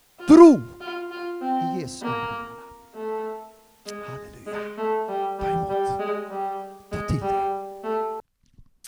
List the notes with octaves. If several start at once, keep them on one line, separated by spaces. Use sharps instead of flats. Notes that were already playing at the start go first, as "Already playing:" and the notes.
F4
F4
F4
C4
A#3
A3
G#3
G#3
A3
G3
G3
G3
G#3
G3
G#3
G3
A3